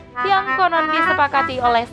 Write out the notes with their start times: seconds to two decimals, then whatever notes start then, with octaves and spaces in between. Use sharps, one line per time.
0.16 B3
0.36 B3
0.46 C4
0.76 D#4
0.87 D#4
0.96 E4
1.06 F#4
1.36 E4
1.65 D#4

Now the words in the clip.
yang konon disepakati oleh